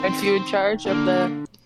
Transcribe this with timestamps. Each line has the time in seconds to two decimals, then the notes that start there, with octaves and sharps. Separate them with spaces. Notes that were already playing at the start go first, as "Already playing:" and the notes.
Already playing: D#3 C4
0.85 D3 A#3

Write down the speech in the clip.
Aren't you in charge of the